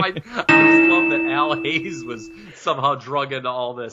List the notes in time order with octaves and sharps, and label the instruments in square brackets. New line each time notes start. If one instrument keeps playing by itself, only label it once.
[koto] A3 C#4 D#4 [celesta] E4 [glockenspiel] E7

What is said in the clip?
I I just love that Al Hayes was somehow drug into all this.